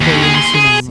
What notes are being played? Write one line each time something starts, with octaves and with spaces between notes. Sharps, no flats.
D#2
G#4
C6
G#4